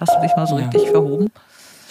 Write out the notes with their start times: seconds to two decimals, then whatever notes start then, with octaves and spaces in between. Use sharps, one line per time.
0.08 F5
0.75 G#4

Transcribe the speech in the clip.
Hast du dich mal so ja. richtig verhoben?